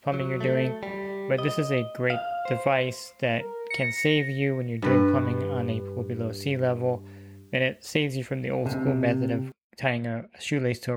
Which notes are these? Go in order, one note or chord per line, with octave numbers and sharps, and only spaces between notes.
F#3
A3
G3
D#5
F5
C5
A#4
A#6 C#7
G2 B4
C3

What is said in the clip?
plumbing you're doing. But this is a great device that can save you when you're doing plumbing on a pool below sea level. And it saves you from the old school method of tying a, shoelace to a